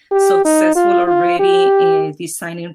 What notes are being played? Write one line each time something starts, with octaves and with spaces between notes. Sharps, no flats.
G4
D#4
F4
F4
G4